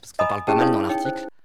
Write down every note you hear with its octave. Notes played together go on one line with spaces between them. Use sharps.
D#5 G#5 A#5 B5 D#6
C#4 E4 G4 G#4 G5 A5
E4 G#4 B4 C#5 F5 D#6
D#4 C#5 G5
C5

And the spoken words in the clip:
Parce que tu en parles pas mal dans l'article.